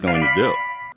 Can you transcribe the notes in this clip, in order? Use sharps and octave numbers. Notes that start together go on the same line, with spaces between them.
F5
D5
B5